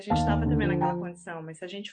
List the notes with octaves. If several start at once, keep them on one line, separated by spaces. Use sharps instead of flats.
D#2 F5 A5
D#2
D3
F3
G5 A#5